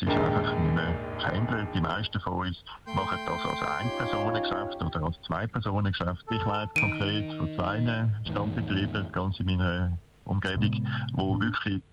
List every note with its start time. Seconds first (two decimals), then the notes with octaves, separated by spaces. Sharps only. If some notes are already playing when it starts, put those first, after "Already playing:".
0.07 A#1 D#2 G#2 D#3
2.87 A3 G5 C6 G6
3.83 C#4 D#4 F4 G4 C#5
6.27 A4
6.76 D#3 D7 D#7
8.26 E2 A2 D#3
10.56 A2 C3 G#3 B3
11.29 A2 D4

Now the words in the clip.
ist einfach nicht mehr handeln. Die meisten von uns machen das als Ein-Personen-Geschäft oder als Zwei-Personen-Geschäft. Ich weiß konkret von zwei Standbetrieben, ganz in meiner Umgebung, die wirklich